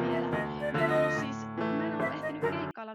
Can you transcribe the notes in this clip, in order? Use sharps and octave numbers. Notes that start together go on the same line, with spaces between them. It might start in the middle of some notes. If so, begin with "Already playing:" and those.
Already playing: F1 E2 C3 F3 A#3
E5
D2 D#5
D5
D3 F3 E5
D#5
A2
E3 A3
G#1 E5
D#5
F#2 D3 A#4